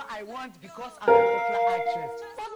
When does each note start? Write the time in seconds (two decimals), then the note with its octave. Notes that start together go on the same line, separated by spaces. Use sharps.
1.08 A#4 F5